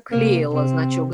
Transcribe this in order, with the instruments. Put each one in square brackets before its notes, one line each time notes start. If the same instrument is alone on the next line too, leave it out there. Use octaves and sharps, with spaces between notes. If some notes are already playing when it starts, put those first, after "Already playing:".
[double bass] C3 [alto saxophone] A#3
[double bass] C3 [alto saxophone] C4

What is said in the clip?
клеила значок